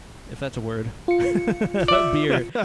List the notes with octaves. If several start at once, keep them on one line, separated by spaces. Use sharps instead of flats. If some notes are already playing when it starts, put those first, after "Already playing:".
F4 C#7
D5 E5